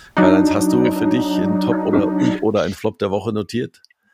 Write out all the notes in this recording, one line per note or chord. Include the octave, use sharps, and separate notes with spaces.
F#3 D4 D#4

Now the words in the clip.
Karl-Heinz, hast du für dich einen Top oder, und, oder einen Flop der Woche notiert?